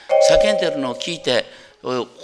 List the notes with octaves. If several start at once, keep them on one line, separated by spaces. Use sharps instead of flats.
C5 C#5 D#5 G5